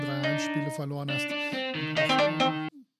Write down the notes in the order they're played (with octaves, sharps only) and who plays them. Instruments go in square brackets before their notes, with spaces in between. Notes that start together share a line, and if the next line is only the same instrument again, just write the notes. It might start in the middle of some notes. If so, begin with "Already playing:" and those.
Already playing: [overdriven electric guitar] D4
[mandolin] D#4
[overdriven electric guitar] D4
D4
C4
D#3
[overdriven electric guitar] D#3 [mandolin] D#4
[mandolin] C4
D4
C4